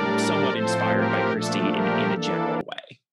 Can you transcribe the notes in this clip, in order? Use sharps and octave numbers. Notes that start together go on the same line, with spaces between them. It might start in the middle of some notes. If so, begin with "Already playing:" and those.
Already playing: A2 G3 D4 A#4 D5
A2 F3 C4 A4 C5
G4 A#4
A#2 F3 A3 D4 A4
G4 A#4
E3 A#3 D4 A4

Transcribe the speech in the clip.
somewhat inspired by Christie in, in a general way.